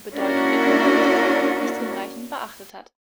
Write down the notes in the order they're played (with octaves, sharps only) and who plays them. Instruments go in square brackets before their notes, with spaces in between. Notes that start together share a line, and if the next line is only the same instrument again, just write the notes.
[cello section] A#3 C#4 D4 E4 F#4 A#4